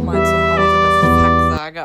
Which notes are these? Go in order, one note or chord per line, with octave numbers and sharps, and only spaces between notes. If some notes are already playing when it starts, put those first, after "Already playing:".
Already playing: E2
G3 E5
G3 D5
E2 D5